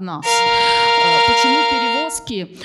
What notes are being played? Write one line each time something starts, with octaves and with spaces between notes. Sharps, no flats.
A#4 F5